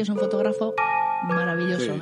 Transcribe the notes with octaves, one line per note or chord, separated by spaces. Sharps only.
A4 C5
G#5 A5 D6 F6 A#6 D#7
B4 D6 G#6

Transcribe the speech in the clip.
es un fotógrafo maravilloso, Sí,